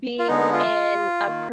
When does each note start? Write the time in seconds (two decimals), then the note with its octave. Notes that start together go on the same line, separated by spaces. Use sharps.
0.19 F4
0.28 D3 G#3 B3 D#4
0.53 F4
1.26 D#3 A#3